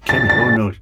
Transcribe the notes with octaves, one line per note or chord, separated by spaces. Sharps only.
A6
A6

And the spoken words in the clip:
Kimmy. Oh no,